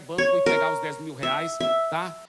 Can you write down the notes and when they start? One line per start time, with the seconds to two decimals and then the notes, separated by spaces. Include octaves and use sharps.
0.18 C#5
0.46 A#4
1.23 E5
1.60 E5